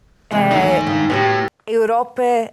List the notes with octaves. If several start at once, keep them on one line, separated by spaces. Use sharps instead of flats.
C2 E3 G#3
D#2 E3 A3 D#4 G#5
G2 D#3
A2 B3 F#4 G4